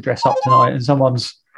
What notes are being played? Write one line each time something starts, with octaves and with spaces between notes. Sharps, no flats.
A#5
G#5
C5
G#5
C6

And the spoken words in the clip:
dress up tonight, and someone's